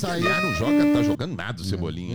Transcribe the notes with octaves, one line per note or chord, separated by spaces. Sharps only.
D#5
D4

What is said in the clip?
que saiu- aliás não joga, tá jogando nada o Cebolinha.